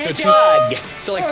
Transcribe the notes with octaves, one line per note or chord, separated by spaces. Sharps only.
D#5